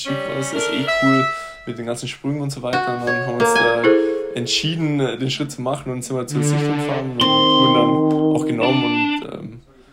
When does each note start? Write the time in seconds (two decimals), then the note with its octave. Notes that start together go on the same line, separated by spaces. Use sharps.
0.06 G3 C#4
0.54 A3 D4 A#4
0.88 E5
2.73 F#4
3.07 C#5
3.40 A#3
3.55 G#5
3.84 E4 G#4 A4 C5
6.28 D3
7.21 D#3 C4 C6
8.63 D4